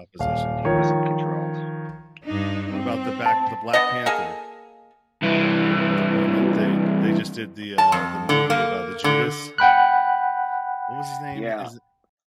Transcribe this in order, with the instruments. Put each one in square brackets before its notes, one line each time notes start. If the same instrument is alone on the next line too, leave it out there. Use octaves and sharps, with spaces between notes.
[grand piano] D#1 F5
D#3 F3 C#5
[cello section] G2 D4 D#4
C4
[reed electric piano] A5
[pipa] B3 D4 D#5
A#3 G#4 A4
[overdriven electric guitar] C2 E3
[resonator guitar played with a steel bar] A5
F2
D3
A#3
D3
[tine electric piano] F#5 G5 B5 F#6